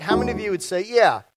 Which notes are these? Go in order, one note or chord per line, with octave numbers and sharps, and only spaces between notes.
D#2 D#3 G#3 D#4 F#4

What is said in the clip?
How many of you would say, yeah,